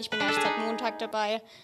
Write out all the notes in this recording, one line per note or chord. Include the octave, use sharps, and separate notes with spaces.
B4
D4
A4
G#4
D#4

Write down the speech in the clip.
Ich bin ja erst seit Montag dabei